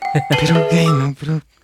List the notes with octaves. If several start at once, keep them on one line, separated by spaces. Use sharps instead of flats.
F#5 G5
B4 A5 C7 D#7 F#7 G7
G#4 B4 E5
D6 E6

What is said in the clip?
Pero, ok, no, pero